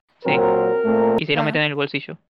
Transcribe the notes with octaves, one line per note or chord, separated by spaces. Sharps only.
A#2 F#3 C4 A#4
A#2 A3 C4